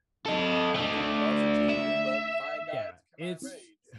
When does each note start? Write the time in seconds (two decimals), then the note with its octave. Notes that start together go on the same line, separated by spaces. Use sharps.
0.26 A4 D#5
0.75 A3 D4
1.69 E5